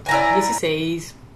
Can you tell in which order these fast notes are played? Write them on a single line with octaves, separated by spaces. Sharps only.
G#5 A#5 E4 D5